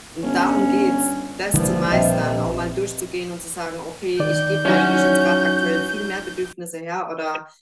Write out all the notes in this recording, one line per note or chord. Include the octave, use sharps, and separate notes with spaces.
G1 C#4
G2 D3 E3 F3 G3 A#3
A#1 C3 D#5 E5 G5
D#3 D5 G6
F#3 C#4 D#4 E4 F#4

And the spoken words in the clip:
Und darum geht es, das zu meistern, auch mal durchzugehen und zu sagen, okay, ich gebe eigentlich jetzt gerade aktuell viel mehr Bedürfnisse her oder